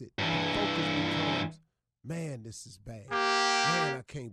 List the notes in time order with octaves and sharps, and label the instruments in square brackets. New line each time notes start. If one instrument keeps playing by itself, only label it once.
[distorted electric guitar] G2 E3
[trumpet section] A#3 G4